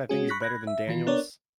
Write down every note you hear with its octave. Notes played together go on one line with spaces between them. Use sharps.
G#3 C#4 F#4 G#4
B5 C#6 F#6 A#6 B6
B5 F#6 G#6 A#6
E5
D#3 E3 F4
B3 D4 A#4 C#5 D5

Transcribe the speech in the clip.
I think he's better than Daniels.